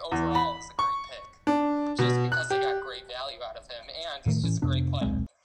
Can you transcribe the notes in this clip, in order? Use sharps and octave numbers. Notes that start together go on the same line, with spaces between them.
E2
B5
C#6
D4
B2
F#6
G4
A2 D#3 A3
A2 E3 C#4
F2 C3 B3 D4
D#1 B1 G#3 C4